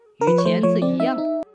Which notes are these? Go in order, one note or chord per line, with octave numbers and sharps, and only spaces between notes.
A#4
F3 B4
C#5
A3 C5
F3 C#5
C4 D5
D#4 E5
D#4